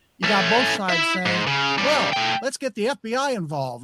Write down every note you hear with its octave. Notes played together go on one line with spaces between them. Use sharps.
A3 C#4
E4 E5
G#2
C#3
F#2 G3
A3 G5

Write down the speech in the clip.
you got both sides saying, well, let's get the FBI involved.